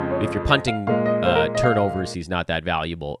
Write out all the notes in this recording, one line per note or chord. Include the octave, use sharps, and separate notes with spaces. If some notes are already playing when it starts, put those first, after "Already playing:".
Already playing: F2 C#3 F3 G#3
C#5
D#5
F5
A#2 G#3 F5
D#5
C5
A#4
D#5
F5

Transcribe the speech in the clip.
if you're punting uh, turnovers, he's not that valuable.